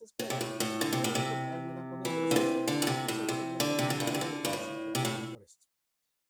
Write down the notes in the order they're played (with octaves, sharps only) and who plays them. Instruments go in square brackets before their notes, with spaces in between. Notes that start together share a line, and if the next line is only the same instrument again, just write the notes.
[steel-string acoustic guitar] A2
C3
A2
A2
D3
C3
A2
C3
E3
D3
C3
D3
A2
C3
A2
C3
D3
C3
D3
G2
A2
C3
D3
G2
A2
C3
A2